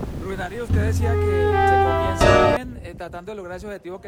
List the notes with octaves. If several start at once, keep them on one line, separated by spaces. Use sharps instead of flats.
F2 C4
G#4
G4
E4
G2 F#3 A#3 D4 F4 D#5